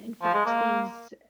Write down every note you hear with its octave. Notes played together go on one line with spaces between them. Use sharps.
F3
G#3
A#3